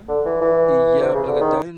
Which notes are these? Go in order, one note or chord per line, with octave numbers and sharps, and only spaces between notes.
D3
E3
E3
C3
C#3
D3
D#3